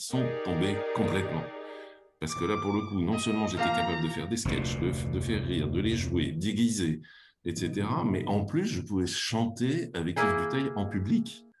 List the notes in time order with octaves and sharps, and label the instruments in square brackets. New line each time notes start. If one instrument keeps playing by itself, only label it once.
[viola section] D#4 G4 G#4 A#4 D5
[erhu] D6
D#5
[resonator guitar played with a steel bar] F3 A#3 F5 [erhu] A#5
[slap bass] F1 D2 A#2
[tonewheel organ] A2 C#3 F3 F#3 B3 D#4
[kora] A#3 E4 G#4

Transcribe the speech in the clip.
sont tombés complètement. Parce que là, pour le coup, non seulement j'étais capable de faire des sketchs, de, de faire rire, de les jouer, déguiser, etc., mais en plus, je pouvais chanter avec Yves Duteil en public.